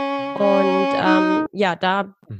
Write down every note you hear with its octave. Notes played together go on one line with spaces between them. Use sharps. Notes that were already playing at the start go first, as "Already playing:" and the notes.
Already playing: C#4
C#4
D#4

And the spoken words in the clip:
Und ähm, ja, da mhm.